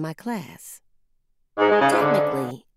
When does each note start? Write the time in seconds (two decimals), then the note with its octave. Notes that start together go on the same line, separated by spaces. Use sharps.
1.58 G#2
1.69 G#3
1.80 C#3
1.90 G#2
2.01 D3